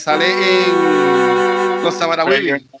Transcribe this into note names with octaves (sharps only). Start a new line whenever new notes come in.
G3 B3 F#4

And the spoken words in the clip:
sale en con Samara Williams,